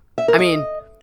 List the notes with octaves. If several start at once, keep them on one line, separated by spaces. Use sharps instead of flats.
E5
A#4
D#5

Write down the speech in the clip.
I mean,